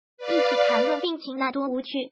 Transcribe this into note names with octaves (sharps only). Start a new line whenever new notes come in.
B4 D5 F5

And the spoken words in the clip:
一起谈论病情那多无趣。